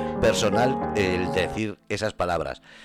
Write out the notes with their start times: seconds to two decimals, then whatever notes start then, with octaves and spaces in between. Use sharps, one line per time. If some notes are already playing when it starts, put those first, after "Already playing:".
Already playing: D#2 G#4 C5
0.16 G3
0.23 A#4 C#5
0.37 D#2
0.52 G#4 C5
0.60 A#3
0.81 D#2
1.04 A#3
1.26 C#3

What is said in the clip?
personal el decir esas palabras.